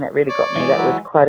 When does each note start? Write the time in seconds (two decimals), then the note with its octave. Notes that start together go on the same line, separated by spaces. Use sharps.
0.29 C#5 D5
0.56 E3 G#3
0.77 F#3 E4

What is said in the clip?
that really got me. That was quite